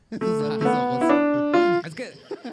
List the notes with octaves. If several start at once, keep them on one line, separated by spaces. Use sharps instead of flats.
A3
A3
B3
E4
D4
F4